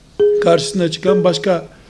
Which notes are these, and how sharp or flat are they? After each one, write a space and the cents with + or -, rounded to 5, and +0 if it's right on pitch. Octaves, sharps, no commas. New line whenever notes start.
G#4 -5
G#4 +15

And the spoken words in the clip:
karşısına çıkan başka